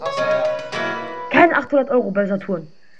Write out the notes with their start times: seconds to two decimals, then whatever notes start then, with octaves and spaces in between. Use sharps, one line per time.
0.05 C#5
0.17 B2 F#3 C#4 D#5
0.31 C#5
0.45 B4
0.59 B4
0.72 B2 F#3 A#3 E4 B4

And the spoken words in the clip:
Achso, ja. Keine 800 Euro bei Saturn.